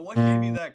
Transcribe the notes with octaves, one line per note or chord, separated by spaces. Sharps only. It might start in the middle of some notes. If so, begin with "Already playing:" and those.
A#2